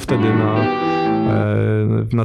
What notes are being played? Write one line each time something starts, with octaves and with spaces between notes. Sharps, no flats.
G2
F#4
D#3
B3 G4
E3
A2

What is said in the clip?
wtedy na, na